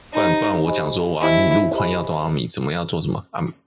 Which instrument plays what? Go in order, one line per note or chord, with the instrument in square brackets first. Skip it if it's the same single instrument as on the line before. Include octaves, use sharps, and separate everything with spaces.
[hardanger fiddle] D#4 [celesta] G4 C5 D#5 G#5 B5
[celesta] G4 C5 D#5 G#5 B5
[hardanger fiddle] E4 [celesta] G4 C5 D#5 G#5 B5
[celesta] G4 C5 D#5 G#5 B5